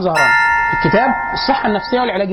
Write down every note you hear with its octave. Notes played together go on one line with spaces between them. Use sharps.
A5 A#5 F6 A6 A#6 C7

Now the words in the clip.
زهران. الكتاب الصحة النفسية والعلاج